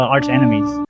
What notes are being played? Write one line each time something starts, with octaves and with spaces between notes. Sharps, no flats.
D4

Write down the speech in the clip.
arch enemies.